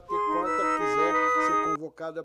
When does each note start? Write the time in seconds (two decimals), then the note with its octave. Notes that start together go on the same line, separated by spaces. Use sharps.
0.08 G#4 C6
0.26 D#4
0.44 B4 E6
0.61 D#4
0.79 G#4 D#6
0.96 D#4
1.14 B4
1.32 D#4
1.50 G#4